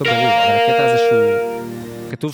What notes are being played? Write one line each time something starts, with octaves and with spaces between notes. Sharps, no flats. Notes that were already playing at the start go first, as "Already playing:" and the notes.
A#4 F5